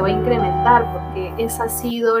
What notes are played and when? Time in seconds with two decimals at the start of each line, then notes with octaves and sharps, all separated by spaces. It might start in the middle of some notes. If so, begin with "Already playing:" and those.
Already playing: D#2 D#3 F#3
0.08 F#5
0.39 G5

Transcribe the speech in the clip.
va a incrementar porque esa ha sido